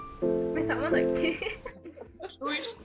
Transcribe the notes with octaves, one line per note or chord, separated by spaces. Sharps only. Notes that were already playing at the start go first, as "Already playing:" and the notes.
Already playing: D6
F3 A3 C4
A2
F3 A3 C4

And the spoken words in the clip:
Mas só uma noite.